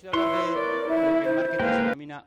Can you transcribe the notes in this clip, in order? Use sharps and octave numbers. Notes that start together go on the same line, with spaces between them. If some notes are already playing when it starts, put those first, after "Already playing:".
E4 B4 C#5 C6
A#4 D5
E4 E5
C5
G#3 A#3 B4 F5 G5